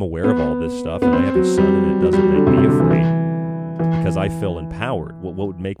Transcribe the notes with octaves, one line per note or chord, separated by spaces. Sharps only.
B3
B3
C4
F#3
G3
F#3
G3
F#3
D3
C3
C3
D3
E3
E3
E3